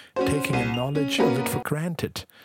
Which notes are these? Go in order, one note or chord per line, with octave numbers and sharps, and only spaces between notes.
C#4 F#4 C5
C2 D#7
F7
C#4
A#3 B3 C#4 F#4 A#4 B4